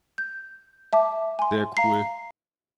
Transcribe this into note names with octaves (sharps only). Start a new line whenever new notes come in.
G6
E5 A5 D6
G#5 C6
F5 A#5 C7